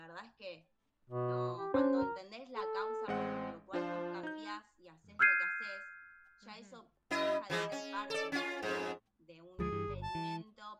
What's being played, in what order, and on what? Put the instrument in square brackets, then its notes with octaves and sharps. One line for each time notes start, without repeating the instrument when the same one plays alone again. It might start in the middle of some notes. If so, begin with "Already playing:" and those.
[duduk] B2
G4
[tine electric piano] C#4 C5 [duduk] D4
[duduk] A#4
[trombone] A4
[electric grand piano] A1 G#3 F#5 [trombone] C4
[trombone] F3 [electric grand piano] D4 F4 C5
[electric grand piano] D#4 G6
[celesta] E6 F6 G6 G#6 C7 D#7
[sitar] F#2 E4 D#5
E3 F3 G#3
C#4
A4 D5
C#4 F4
F2 G#2
[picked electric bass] D2 F3 G#3 [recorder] G#4
[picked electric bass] G2 E3 G3
G1
[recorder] A5
[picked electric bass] E3